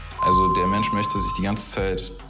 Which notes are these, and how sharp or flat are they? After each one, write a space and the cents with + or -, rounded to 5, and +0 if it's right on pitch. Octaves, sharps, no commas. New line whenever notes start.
C6 -5